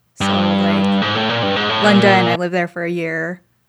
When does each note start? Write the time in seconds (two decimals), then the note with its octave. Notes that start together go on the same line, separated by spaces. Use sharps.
0.21 G2
1.02 G#2
1.15 A2
1.29 A#2
1.43 G2
1.56 G#2
1.69 A2
1.83 A#2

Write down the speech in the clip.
So like London, I lived there for a year,